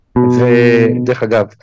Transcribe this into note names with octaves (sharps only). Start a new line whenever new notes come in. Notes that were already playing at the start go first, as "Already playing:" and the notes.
B2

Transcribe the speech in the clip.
ודרך אגב,